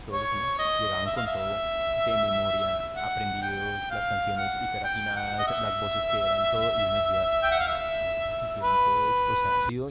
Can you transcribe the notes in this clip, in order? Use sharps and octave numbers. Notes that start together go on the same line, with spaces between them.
C#5
D#5
E5
F5
E5
F#5
G5
F5
F#5
G5
F#5
D#5
E5
G5
F#5
F5
E5
B4